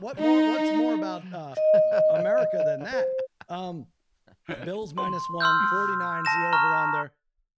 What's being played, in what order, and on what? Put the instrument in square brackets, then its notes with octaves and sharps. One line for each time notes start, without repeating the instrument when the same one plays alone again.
[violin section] D#4
[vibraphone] D#5
C5
[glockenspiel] C6
C6 E6 F6 G6
A5 A#6 E7
A#5 C#6 F6